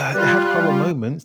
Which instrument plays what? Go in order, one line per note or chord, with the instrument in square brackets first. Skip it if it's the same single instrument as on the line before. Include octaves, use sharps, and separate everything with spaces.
[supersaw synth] G3 F4 [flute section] F#6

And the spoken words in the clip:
it had horror moments.